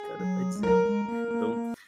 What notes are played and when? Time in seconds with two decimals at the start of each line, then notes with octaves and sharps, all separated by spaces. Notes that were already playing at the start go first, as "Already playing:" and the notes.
Already playing: G#4
0.20 F#3
0.55 G#3
0.63 F#3 A#4
0.86 G#3
1.08 A#3
1.31 A#3
1.53 A#3